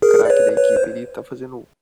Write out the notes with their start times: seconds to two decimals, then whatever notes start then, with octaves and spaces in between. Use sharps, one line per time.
0.02 G#4 A#4
0.25 D5
0.30 B4 C#5
0.57 B4 C#5
0.77 C5